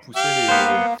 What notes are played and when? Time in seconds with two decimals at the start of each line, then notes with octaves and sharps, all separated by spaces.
0.16 G4 F5
0.48 A#3 B3 C5